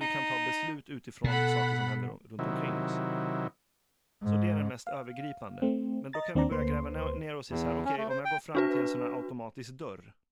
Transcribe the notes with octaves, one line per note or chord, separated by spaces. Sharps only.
D#4
B2 A4 F#5 B5
C3 D#3 F#3 E4
G#2
F5
A3 C4
D#5 A#5 A6
D#2 C4 D4 D5 A#5
D2 A#3 B4 C5 C6
E2
C#4
A3
C5
G5
D4 F#4 B4